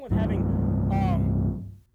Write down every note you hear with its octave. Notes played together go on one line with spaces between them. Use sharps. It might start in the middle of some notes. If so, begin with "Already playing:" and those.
C2 G2 F#3